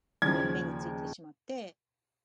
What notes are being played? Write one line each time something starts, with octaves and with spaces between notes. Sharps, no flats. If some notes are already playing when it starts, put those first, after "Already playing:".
D#2 C#3 F3 G#6